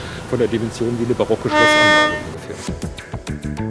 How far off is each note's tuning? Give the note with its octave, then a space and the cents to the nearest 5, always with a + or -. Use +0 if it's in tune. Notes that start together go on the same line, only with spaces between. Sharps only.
D#4 -45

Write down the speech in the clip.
von der Dimension wie eine barocke Schlossanlage ungefähr.